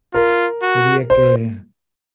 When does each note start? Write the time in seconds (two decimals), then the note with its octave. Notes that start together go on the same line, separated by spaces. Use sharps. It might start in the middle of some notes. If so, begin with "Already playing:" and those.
0.14 F4 A#4
0.62 F#4
1.10 C5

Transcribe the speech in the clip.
sería que